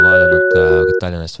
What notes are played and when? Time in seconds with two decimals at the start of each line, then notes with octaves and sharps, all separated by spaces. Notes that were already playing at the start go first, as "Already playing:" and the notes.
Already playing: F#4 F#6
0.12 C#5
0.31 F#4
0.51 A#4
0.70 F#4